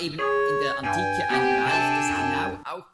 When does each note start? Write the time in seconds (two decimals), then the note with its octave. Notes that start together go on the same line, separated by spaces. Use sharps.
0.18 G#4 C#5
0.83 G2 G5 G#5
1.30 B3 C4 G4
1.66 C3 D4 A4
2.09 F#2